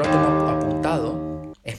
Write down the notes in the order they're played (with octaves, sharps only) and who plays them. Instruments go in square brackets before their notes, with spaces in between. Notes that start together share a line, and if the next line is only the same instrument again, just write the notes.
[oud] D#2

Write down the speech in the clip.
lo tengo apuntado, es